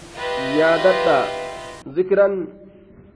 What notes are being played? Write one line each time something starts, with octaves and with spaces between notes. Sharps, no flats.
F4 G4 B4 D#5 E5